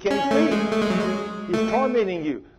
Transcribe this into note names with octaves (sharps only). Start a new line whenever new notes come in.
C#4
A3
G#3
A3
G#3
F#3
G#3
A3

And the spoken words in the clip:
can't see him? He's tormenting you.